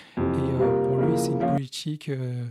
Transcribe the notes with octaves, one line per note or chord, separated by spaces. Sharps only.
F2 C3 E3
C3 G3 A#3 F4 A#4
C#3 F3 A#3 E4 A#4
F3 A#3 C#4 F4